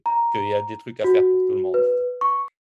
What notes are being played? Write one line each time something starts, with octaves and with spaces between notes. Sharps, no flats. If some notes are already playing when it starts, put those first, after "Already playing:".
A#5
F#4
B4
C#6